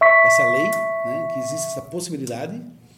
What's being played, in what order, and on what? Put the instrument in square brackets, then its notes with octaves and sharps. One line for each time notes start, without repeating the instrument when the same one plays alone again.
[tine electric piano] E5 C#6 B6